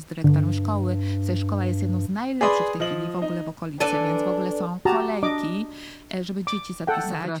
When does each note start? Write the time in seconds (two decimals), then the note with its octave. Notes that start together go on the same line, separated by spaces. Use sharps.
0.24 G2 D3
2.41 G#4 B4 D5 B5 C6 D#6
2.80 F3 D#5 F#7
3.22 D#4
3.80 D4 A4 B4 D5 G#5
4.85 F#4 G4 A5 A#5
5.23 D4 D#5 D6
6.47 D6
6.87 A4 F#5 G5